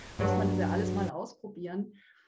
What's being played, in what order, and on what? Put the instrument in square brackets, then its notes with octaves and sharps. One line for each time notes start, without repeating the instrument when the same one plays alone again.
[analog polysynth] G2 F#3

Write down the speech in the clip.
muss man das ja alles mal ausprobieren.